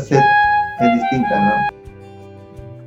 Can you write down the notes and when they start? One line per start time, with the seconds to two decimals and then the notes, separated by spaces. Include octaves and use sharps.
0.15 G#5
0.79 F5
1.01 G5
1.22 G#5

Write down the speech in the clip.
sed es distinta, ¿no?